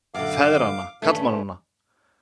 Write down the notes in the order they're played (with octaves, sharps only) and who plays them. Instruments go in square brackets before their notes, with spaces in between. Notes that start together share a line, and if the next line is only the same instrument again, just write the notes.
[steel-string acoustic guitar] F#2 D3 [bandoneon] F5 D6
[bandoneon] G2 [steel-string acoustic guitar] A3 C#4